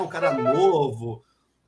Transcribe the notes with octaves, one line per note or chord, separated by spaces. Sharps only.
C#5
E5
A4
E5
A4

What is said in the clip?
Um cara novo,